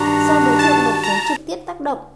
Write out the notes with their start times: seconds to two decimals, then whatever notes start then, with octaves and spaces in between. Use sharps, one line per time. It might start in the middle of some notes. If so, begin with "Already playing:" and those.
Already playing: G2 D#3 G3 D4 F#4 A#5
0.59 A5
1.04 A#5